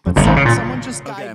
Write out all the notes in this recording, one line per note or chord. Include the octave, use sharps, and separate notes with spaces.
F2
F#1 F#2
G#1 G#2
C#3
A#2